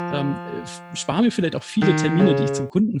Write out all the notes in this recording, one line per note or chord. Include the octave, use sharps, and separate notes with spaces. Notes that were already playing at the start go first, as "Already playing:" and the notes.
Already playing: F3
D#3
C#3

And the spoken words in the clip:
ähm, äh, spare mir vielleicht auch viele Termine, die ich zum Kunden